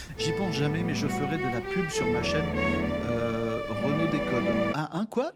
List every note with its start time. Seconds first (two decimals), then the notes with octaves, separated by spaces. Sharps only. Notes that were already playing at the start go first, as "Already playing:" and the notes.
0.17 A2 E3 G3 B3 A4
1.06 F#4
1.36 F#4
1.65 G4
1.95 E2 D3 F#3 A3 A4
2.25 D5
2.55 C#5
2.84 D5
3.73 A2 E3 G3 B3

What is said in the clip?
J'y pense jamais, mais je ferai de la pub sur ma chaîne Renault Décode. Ah, un quoi?